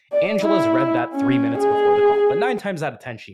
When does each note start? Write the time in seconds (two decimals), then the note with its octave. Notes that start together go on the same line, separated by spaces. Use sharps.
0.13 D5
0.42 E4
1.14 C#4
1.58 G#4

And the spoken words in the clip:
Angela's read that three minutes before the call, but nine times out of 10, she